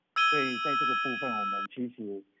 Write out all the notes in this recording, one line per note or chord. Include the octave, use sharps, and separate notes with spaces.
E6 G#6 D#7 G7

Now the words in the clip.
所以在这个部分，我们其实